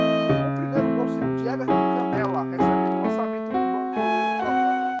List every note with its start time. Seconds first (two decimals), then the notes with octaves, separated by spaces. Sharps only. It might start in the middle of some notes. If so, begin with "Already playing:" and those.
Already playing: E3 A3 C4 D#5
0.29 C#3
0.75 E3 A3 C4
1.22 C3
1.68 F#3 C#4 E4 G#4
2.12 C3
2.59 F#3 C#4 E4 G#4
3.04 A3
3.51 C4 F#4
3.96 A3 G#5
4.42 C4 F#4 F#5